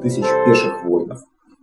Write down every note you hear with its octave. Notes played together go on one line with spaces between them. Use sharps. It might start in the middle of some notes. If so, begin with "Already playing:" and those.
Already playing: E2 C3 G3
A4 C5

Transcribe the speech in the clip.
тысяч пеших воинов.